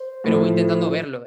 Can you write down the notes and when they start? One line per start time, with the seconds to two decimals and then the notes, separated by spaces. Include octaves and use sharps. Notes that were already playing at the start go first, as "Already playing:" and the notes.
Already playing: C5
0.24 A2 F3 A3